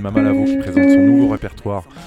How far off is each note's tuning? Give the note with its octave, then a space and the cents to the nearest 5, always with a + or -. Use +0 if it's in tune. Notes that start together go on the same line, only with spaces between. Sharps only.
C#4 -30
C#4 +5